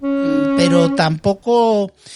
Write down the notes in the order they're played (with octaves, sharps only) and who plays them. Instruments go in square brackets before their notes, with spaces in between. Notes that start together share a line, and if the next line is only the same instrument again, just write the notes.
[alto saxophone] C#4